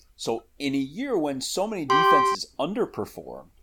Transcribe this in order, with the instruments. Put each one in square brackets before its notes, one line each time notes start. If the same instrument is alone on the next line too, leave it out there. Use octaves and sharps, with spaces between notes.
[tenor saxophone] G4 [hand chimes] C6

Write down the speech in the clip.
so, in a year when so many defenses underperform